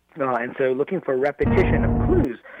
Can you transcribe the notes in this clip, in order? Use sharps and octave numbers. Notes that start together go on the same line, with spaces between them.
D1 G#1 A#3